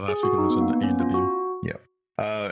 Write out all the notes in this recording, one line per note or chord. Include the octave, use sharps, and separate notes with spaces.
G#4
F#4
D#4
B3
A#3
B3
C#4
F4
F#4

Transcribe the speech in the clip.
last week when I was in A and W. Uh,